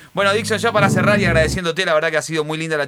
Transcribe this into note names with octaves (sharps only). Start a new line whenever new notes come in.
G#1
G#2 B2 D3 D#3 G3 A3
G1 C#2 B2